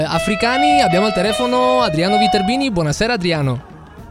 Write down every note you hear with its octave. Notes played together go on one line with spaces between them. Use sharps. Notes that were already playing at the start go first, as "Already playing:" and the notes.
E5
F#5
E5
D#5
F#5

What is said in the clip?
africani. Abbiamo al telefono Adriano Viterbini, buonasera Adriano,